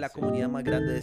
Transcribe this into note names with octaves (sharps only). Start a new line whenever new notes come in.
G2 A#2 G4 D#5
B3
G1 C#2 D#3 A4 G6 A6